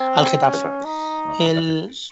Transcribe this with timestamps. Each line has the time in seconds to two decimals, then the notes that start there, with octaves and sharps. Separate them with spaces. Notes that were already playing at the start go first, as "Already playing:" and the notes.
Already playing: C4
0.45 C#4
0.85 D#4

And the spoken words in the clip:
Al Getafe. El,